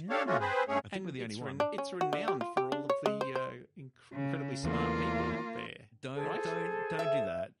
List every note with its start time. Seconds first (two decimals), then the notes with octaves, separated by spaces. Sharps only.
0.10 D4 G4 A4 C#5 F5
0.26 F#3 A3 A#3 C#4 F4 F#4
0.40 C4 G#4 B4 C5
0.68 G2 A3 C#4 G#4 C#5
1.60 D4
1.78 C#4
2.01 F#4
2.13 D3
2.28 G4
2.41 F4
2.57 G4
2.72 D4
2.90 C#5
3.06 G#3
3.21 C5
3.35 C5
4.13 C#3
4.64 E2 E3 A3 A#3 F4
6.15 G#4 A4 C5
6.99 E5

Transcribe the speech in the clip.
Yeah. I think we're the it's only one. it's renowned for all of the uh, inc- incredibly smart people there. Don't right? don't don't do that.